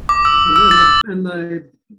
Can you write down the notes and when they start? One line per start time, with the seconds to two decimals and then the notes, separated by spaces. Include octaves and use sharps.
0.09 D6
0.25 E6
0.56 E6
0.71 A6